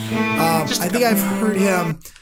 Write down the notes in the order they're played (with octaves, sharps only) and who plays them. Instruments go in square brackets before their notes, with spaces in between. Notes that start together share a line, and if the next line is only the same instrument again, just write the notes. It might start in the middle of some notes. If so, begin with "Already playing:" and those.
Already playing: [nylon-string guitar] A2
[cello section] A3 [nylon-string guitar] A#3
[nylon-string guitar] D4
G3
E3
[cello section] G3 [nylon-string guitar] C4
[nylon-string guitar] G4
[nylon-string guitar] G3 [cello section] A3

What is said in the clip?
um, I think I've heard him.